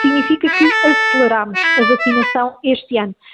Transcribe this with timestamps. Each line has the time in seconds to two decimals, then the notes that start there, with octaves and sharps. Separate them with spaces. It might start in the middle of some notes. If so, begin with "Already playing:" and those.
Already playing: A4
0.46 E4
0.52 F#4
0.63 B4
0.71 A4
1.55 F#4
1.63 E4
1.80 D5
1.99 E5
2.11 D5
2.23 B4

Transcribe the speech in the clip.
significa que aceleramos a vacinação este ano.